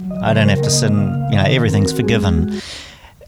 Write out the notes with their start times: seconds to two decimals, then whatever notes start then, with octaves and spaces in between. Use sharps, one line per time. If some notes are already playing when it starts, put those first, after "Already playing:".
Already playing: F#3
0.10 D#5
0.27 C#3 C5
0.45 A#4
0.62 A#3 D#5
0.97 C#3 F5
1.32 D#3 D#5
1.67 C4 A#4
1.85 F#4
2.03 G#3 G#4
2.37 F#4